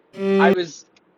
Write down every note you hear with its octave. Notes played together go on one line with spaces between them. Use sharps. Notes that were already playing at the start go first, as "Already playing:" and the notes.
G3